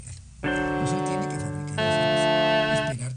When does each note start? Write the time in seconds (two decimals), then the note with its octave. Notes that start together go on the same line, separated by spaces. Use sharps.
0.44 D3 F#3 D4 C5
1.78 F3 A3